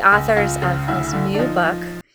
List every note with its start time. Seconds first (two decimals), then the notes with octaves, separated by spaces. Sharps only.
0.12 C#2
0.37 C#2 F4
0.62 C#3
0.88 D2 E4
1.13 D3
1.34 D4
1.39 F3 D#4
1.64 F3